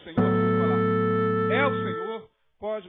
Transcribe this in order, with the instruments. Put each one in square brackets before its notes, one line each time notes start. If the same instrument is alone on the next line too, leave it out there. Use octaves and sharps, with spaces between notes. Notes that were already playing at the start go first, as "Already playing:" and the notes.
[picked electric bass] A2 F#3 B3 [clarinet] A4